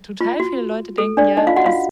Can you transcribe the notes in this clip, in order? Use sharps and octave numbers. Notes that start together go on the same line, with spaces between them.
F4
F#4
A4
D4 D5
D#4 D#5
F4 F5
F#4 F#5
F4 F5